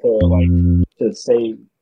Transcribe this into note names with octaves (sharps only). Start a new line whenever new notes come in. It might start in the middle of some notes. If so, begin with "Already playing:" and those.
F2